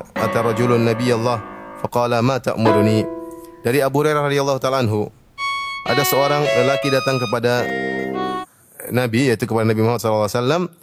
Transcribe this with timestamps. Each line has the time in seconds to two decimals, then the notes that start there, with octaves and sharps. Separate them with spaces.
0.16 G#1 G2 C#5 C#6 A#6 B6
2.65 D4 E4 F4 B4 E5
5.39 C#6
5.87 F#4
6.43 C#5 E5
6.83 D#6
7.58 C2 A#4 F5
8.15 D#4 F#4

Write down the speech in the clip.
ata rajulun nabiyallah faqala ma ta'muruni dari Abu Hurairah radhiyallahu taala anhu ada seorang lelaki datang kepada Nabi yaitu kepada Nabi Muhammad sallallahu alaihi wasallam.